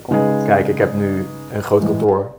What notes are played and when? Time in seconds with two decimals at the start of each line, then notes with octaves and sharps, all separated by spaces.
0.11 C#3 G#3 D#4 G#4 B4
1.80 A2 E3 G#3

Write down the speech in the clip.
Kom maar goed. Kijk, ik heb nu een groot kantoor.